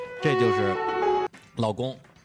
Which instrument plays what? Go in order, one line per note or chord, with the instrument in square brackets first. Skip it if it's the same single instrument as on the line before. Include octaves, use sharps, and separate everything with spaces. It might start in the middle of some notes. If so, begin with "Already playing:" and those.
Already playing: [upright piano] B4
[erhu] F#4
[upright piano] A4
F#4
G#4